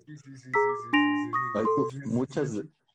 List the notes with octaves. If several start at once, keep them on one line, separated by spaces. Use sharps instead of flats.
G#4 A#5 D6 E6 B6
D6
D4 G#5 C6 A#6 D7 F7
C#6 D#6 A#6
A4 C6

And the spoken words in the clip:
sí, sí, sí, sí, sí, sí, Hay muchas